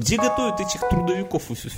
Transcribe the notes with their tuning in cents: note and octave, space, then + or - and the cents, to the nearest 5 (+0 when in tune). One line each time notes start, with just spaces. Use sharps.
D#5 +0 G#5 +0 C#6 +0
B4 +0 F#5 +0